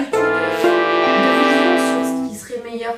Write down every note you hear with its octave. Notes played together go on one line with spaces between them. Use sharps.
G#2 E3 F4 A4
A3 D4 F4 G4
C4 G5